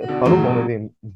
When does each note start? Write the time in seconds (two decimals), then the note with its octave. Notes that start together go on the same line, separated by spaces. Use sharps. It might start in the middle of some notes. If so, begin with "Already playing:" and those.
Already playing: F#4
0.08 B2 D3
0.25 A2 C#3 F#3
0.42 G2 B2